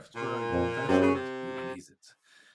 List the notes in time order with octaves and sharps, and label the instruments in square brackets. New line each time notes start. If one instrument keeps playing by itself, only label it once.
[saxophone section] A#2
[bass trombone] F2
[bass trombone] F#2 [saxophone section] C3
[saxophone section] C#3
C3